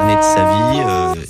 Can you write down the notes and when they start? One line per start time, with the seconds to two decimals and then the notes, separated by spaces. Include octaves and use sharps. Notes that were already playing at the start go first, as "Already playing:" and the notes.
Already playing: D#4
0.74 F#4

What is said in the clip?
années de sa vie. Euh,